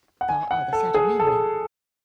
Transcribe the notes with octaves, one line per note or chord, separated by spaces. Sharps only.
F#5
G#5
F#5
A4
G#4
A4
G#4